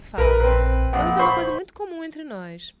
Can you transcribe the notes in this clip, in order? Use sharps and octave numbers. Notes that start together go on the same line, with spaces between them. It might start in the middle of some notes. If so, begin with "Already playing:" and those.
A#1 A#4 B4
C4 B4
A#1 F#5
C5 B5 C#6